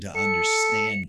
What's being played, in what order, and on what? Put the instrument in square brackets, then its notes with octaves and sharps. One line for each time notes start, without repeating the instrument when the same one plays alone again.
[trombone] A4 [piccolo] C#7